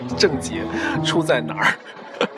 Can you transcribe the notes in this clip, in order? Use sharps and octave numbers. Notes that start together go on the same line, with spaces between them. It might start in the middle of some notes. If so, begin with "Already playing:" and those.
Already playing: B2
E2
E2
E4
E4
D#3